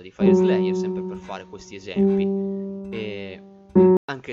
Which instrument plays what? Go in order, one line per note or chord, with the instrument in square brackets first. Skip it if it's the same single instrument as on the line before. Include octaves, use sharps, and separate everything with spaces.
[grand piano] G3
F#3
G3
F#3